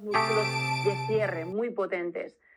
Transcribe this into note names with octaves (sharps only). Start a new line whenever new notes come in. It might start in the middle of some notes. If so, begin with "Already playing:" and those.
C3 A3 G4 G#4 A5 D7